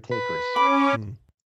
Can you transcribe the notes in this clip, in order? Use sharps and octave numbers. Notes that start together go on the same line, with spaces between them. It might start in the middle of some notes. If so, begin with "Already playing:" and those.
B4
C#4 B5 D6